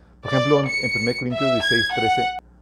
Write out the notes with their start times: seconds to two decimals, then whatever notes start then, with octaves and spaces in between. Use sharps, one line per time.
0.28 D5
0.67 C#7
1.34 E5
1.64 G#6
1.95 F#5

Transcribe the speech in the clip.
por ejemplo, en, en 1 Corintios 16, 13,